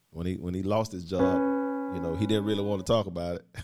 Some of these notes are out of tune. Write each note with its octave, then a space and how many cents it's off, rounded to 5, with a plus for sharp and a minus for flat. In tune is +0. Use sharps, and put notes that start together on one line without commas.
C#4 -10 B4 +0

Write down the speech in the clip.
When he when he lost his job, you know, he didn't really want to talk about